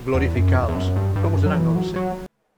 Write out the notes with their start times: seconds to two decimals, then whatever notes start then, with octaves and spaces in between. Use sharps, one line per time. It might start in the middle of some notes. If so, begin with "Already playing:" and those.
0.15 E2
0.35 F#2
0.55 E2
0.69 E2
0.76 F#2
0.96 G2
1.16 G2
1.36 F#2
1.46 F#3
1.55 E3
1.75 F#3
1.96 F#3